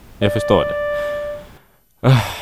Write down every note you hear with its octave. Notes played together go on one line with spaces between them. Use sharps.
D5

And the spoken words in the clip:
Jag förstår det. Ah,